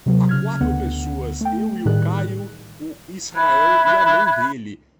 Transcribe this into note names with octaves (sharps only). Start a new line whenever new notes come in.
C3 F#3
C#3 F6 G#6
D2 D3 B3 F#5
A3 G5
A2 D#3 G3 G#4 F#6
E5 B5 F#6 G#6